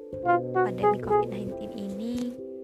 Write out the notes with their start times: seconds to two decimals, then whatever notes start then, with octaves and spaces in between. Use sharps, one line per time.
0.24 B2 F4
0.52 F#4
0.81 G#4
1.09 G#4